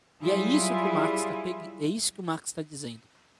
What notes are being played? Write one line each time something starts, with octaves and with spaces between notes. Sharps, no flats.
F#3 G3 E4 F4 G#4